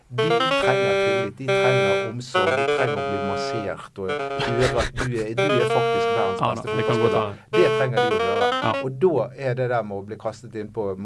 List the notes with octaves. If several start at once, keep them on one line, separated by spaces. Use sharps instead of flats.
A3
A#3
C4
C#4
G3
G3
F#3
E3
C3
C#3
D3
C#3
D3
C#3
D3
C#3
C#3
C#3
G3
G#3
A3
A#3
A3
A3
B3
A3
A#3
A#3
B3
C4
D4
C#4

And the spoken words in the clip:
de trenger tillit. De trenger omsorg. De trenger å bli massert og høre at du er, du er faktisk verdens beste det fotballspiller. Det trenger de å høre. Ja. Og da er det der med å bli kastet innpå